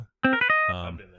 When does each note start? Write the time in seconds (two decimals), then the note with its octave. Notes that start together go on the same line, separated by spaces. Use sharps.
0.25 C4
0.33 A#4
0.41 B4
0.50 D#5